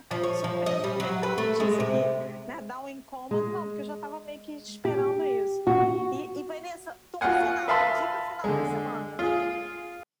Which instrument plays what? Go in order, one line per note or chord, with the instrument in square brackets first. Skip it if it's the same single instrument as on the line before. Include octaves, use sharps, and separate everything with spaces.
[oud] F3
C#5
F3
D#5
G3
F#3
B4
A3
G#3
C3
[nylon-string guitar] G#3
G4
F#4
[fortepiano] F4 F#4 F5 F#5 G#5
B4 E5 F5 A5 B5 C6
D3 G#3
F4 G#4